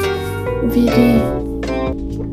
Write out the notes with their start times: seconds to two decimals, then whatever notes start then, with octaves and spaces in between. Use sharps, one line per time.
0.03 D#3 F#4 A#4
0.87 D2 B2 F#4 E5
1.67 C3 C4